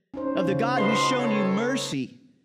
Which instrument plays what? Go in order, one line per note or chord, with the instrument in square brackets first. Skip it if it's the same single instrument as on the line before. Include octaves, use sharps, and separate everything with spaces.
[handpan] C#4 D#4 C5
C#3 F4
[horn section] B2 F3 C6 [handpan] B4 D#5
[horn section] D#3 A4 C#5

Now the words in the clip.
of the God who's shown you mercy